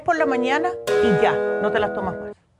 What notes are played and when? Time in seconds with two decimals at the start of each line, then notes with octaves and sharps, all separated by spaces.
0.17 A#2
0.87 G#3 B3
1.46 E2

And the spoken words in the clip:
por la mañana y ya, no te las tomas más.